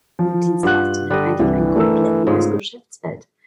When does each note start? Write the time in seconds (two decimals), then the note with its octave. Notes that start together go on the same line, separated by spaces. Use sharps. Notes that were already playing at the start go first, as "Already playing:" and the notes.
0.19 F3
0.63 G2 F4 F#5 F#6
1.10 D3 G3 D#5 F#6
1.39 C2 D3 E3
1.76 A3 A#4 E6
2.27 G#2 C#3 G#3 F4